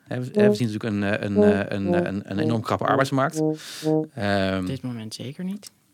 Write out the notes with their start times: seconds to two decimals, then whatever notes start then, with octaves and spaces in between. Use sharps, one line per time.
0.36 G#3
1.36 G#3
1.86 F3
2.36 D#3
2.86 C#3
3.35 D#3
3.84 D#3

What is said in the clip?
We, we zien natuurlijk een, een, een, een, een enorm krappe arbeidsmarkt. Um, Op dit moment zeker niet.